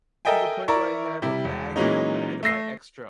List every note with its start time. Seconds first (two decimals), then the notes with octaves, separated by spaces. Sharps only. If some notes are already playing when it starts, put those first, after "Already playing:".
0.25 A4 A#4 D#5 E5 G5 G#5
0.68 E4 A#4 D5 E5 A#5 C#6
1.22 C3 G3 E4
1.44 E1
1.76 A#2 E3 F#3 G#3 C#4 D#4
2.43 A3 E6 A#6 C7